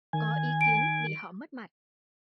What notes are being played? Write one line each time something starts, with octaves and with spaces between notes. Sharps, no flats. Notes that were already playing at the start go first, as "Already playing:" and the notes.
D#3 G#5
D7